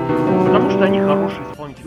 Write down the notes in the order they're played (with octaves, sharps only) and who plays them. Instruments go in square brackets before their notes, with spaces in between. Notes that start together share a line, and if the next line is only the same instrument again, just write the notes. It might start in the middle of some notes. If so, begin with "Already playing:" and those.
Already playing: [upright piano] C3 E3
B2 D#3
[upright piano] A2 C3 [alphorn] F#3
[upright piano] G2 B2
[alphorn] G3